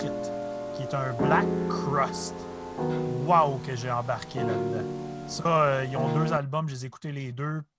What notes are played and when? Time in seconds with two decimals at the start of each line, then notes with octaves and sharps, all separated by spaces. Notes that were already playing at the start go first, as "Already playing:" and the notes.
Already playing: B2 G#3 D4 F4
1.19 F2 F3 G#3 D#4 F#4
2.78 D#3 F#3 B3
4.36 D3 F#3 A#3 F4
5.95 D#3 A#3 F4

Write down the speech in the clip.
qui est un Black Crust. Wow, que j'ai embarqué là-dedans. Ça, euh, ils ont deux albums, je les ai écoutés les deux